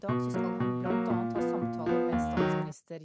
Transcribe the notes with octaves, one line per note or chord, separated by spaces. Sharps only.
B2
F#3 A#3
B2
F#3 A#3
A#2
F3 B3
A#2
F3 B3
D#2
D#3 F#3